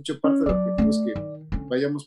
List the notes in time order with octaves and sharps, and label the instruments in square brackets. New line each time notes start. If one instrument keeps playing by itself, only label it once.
[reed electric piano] C#4
[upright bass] F#3 D4 [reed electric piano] D5
[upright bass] A3 D4
D#3
D3 C#4